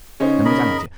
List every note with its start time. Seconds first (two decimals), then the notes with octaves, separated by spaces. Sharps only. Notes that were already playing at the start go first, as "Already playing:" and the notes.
0.20 C#3 C#4 D#4 C5
0.45 A#4 D#5 B5